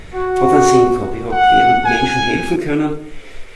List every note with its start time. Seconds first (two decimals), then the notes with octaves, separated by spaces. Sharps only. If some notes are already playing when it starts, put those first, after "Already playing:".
0.14 F#4
1.32 F#5
1.85 G#5